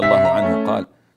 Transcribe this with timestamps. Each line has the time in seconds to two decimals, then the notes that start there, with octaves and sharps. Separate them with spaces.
0.02 C3 E5 B6
0.25 A#5
0.42 A3 C#4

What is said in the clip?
الله عنه قال